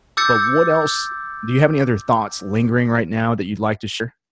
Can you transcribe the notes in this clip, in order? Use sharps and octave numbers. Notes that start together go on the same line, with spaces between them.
D6 E6 G6 A6 C#7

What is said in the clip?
But what else? Do you have any other thoughts lingering right now that you'd like to share?